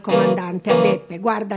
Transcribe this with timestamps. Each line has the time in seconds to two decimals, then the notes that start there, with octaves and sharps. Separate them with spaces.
0.09 C#3 E3 A#3
0.69 C#3 E3 A#3